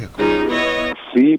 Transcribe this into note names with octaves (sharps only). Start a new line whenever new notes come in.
G3 C#4 D#4 F4 G#4
B3 E4 C#5 D#5